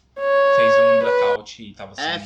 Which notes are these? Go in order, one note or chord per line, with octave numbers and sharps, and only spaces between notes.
C#5
B4